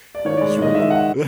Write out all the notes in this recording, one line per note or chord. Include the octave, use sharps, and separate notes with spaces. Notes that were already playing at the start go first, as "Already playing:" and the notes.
D5
D#3 C#5
D5
G#3
D5
D#3 D#5
D#3 E5
F#5